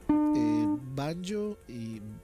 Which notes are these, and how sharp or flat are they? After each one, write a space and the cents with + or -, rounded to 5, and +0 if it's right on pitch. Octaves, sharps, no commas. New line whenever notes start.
D4 +40